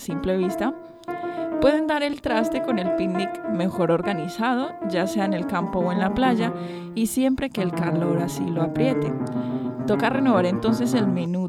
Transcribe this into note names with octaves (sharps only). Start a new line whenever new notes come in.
C#4
F4
E4
F4
F4
E4
D#4
D#4
E4
E4
F4
E4
F4
E4
F4
F4
F4
E4
E4
D#4
C#4
G3
G3
G#3
G3
F#3
F3
F3
E3
D#3
D3
C#3
C#3
D#3
D#3
D3
C3
B2
B2
C3
B2
C3
C#3
B2
A#2
A#2
B2
C3
B2
C3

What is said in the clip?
simple vista, pueden dar el traste con el picnic mejor organizado, ya sea en el campo o en la playa, y siempre que el calor así lo apriete. Toca renovar entonces el menú